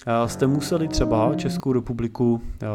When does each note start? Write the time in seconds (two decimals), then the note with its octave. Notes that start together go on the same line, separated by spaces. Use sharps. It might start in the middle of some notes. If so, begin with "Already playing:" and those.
0.24 F#1
0.83 D#4
1.25 F3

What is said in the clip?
jste museli třeba Českou republiku